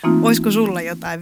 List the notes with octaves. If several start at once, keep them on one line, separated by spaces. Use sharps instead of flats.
E3 A3 A#3 C4 D#4 F4